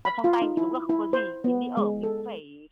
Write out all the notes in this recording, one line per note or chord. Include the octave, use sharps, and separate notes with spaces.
B5
F4
D#4
E4
E4
C5
B3
G#3
A4